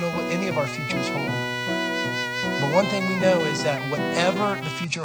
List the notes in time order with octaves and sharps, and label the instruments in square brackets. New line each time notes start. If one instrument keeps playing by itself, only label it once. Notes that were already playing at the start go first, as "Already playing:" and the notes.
Already playing: [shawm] G#4
[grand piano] F#3 B3 E4
[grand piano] B2 [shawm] A#4
[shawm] A4
G#4
A4
[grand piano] F#3 B3 E4
[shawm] G#4
A4
A#4
[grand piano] B2 [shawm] B4
[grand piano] F#3 B3 E4
B2
F#3 B3 E4
[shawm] C#5
[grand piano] C3 [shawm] C5
[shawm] C#5
[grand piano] E3 G3 B3 E4 [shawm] B4
[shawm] B4
[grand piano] C3 [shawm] B4
[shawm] G4
[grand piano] E3 G3 B3 E4 [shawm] F#4
[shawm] F4
[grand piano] C3 [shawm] F4
[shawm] E4
D#4
E4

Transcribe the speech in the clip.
know what any of our futures hold. But one thing we know is that whatever the future